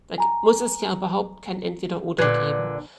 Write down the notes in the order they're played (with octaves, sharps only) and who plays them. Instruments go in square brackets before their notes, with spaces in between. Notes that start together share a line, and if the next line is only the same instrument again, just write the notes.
[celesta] G#5 A#5
[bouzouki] A#2 D3 [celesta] B4 F#6 G#6